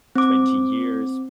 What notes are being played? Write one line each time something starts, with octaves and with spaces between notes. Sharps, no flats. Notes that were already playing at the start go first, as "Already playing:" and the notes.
C4 D6